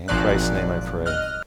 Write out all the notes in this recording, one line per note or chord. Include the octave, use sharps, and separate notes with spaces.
G#1 A#2 F3 F#3 D5 F#6
D#5 F6 F#6